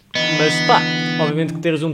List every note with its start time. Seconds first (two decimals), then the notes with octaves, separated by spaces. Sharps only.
0.15 D3 E3 B3 D#5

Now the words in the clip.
mas pá, obviamente que teres um.